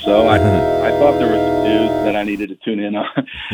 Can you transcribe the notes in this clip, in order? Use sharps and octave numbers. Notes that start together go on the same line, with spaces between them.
E2 B2 D#4 E5 F5